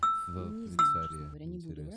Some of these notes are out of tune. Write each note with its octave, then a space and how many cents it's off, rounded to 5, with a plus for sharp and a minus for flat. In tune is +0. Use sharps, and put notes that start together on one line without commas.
E6 +10
E6 +15